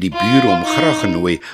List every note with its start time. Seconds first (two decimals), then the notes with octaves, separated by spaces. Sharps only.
0.13 F4
0.64 D#4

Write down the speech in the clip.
die bure hom graag genooi